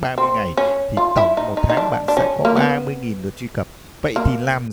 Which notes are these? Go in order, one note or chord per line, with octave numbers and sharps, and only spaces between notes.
C4
C#4
F4
E4
D#4
D#4
D#4
D4
D4
C#4
A#3
B3
A#3